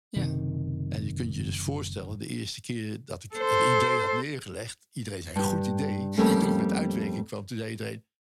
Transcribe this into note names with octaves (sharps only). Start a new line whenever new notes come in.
F#1 C3 D#3
A4 C5
G2 G4
F2 G3 A3 A#3 C#4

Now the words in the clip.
Ja. En je kunt je dus voorstellen, de eerste keer dat ik het idee had neergelegd, iedereen zei goed idee. En toen ik met de uitwerking kwam, toen zei iedereen,